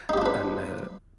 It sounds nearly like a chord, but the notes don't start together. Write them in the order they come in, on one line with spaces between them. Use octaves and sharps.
D#4 G4 F4 D4 B4